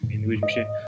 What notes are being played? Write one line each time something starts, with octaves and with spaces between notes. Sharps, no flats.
G#2
D#5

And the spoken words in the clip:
Мен өзімше